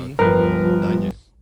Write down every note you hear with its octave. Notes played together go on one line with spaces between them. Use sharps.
G1 F3 A#4 B4